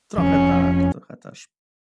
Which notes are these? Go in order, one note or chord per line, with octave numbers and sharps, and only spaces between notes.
F1 F3 C#4